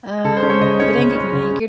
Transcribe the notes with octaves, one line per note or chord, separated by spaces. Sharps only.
C#3 A4
C5
G#3 C#4
C#5
C#3 D#5
G#3 C#4 C#5
C#3
G#3 C#4
C#3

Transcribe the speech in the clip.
Um, bedenk ik me in één keer.